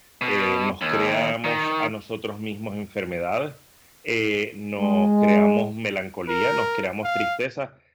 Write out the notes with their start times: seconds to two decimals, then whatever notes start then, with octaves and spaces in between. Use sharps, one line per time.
0.21 B2
0.81 D#2
1.44 D#3
4.80 G#3
6.28 A#4
7.04 F5